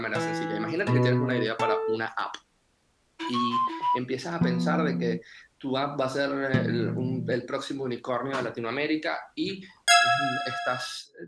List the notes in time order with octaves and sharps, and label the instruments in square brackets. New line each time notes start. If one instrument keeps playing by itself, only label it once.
[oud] E3
B2
A4
[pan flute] E4
C#6
C6
E4
B5
[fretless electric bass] F3 B3
[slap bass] A#2 E3 G3
[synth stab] F5 [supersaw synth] E6 G#6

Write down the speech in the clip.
manera sencilla. Imagínate que tienes una idea para una app y empiezas a pensar de que tu app va a ser el, próximo unicornio de Latinoamérica y estás